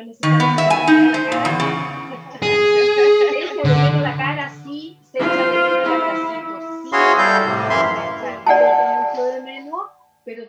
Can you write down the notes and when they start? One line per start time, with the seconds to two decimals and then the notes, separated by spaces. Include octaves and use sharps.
0.23 D#3
0.40 B3
0.58 E5
0.70 G#5
0.87 D#4
1.14 C5
1.32 A#2
1.45 E2
1.60 C#3
2.42 G#4
3.65 D3
5.19 F4 C5
5.84 E4
6.92 E4 F#4 G#4 C#5 F5 C6
7.18 G3 E4 A4 F5 G6
7.46 A2 C3
7.70 F#2 E3 E4 E5 F5 C6
8.47 D5 F#5 G#5 A5